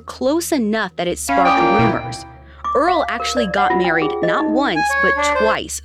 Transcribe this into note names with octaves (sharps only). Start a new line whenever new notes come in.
C#4 F5 B5
D5 G5 D#6
A#3 F4
B2 E4
D6
F5
A#4
D5
F#5
F4
G5
G#4
D#5
D#4
G#5
C#5
D4
C5